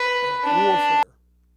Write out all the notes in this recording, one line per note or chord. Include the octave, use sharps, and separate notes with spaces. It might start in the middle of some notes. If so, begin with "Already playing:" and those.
Already playing: B4
D4